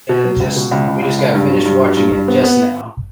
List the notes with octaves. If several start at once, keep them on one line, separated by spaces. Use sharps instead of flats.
B2
F#3
C#2
B2
C#2
C#2
C#2
C#2
G2
F#3
G2
F#3
G2
G2
B3
B3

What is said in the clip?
And just we just got finished watching it just now.